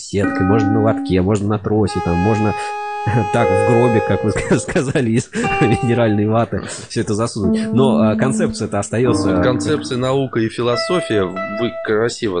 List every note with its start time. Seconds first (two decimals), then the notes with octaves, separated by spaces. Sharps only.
0.24 C#4
1.89 G#4
3.39 A#4 C5 C7
5.44 G4
7.44 A3
9.05 A#1 G2 D#3 C6
10.73 E5
11.36 E5